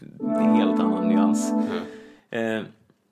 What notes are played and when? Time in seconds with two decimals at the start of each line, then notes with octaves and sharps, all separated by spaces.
0.20 A3 B3 D4 A4